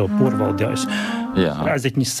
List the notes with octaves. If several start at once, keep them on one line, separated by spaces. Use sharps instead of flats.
G#3
C4
D4
D4
C4
G#3
A#3
C4